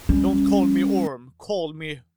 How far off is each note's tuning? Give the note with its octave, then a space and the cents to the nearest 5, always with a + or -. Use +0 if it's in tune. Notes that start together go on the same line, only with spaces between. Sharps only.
G3 +25 C#4 +0